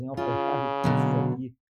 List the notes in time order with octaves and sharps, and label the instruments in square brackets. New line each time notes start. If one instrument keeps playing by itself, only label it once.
[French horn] C#3 [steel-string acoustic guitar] F4
[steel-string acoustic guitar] B2 D3 F#3